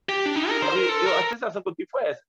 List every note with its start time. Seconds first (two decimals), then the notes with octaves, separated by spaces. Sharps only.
0.09 G4
0.26 D4
0.36 D#4
0.49 A#4
0.62 C5
0.76 A#4
0.89 A4
1.06 A#4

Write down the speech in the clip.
Sabe? Eu, a sensação que eu tive foi essa.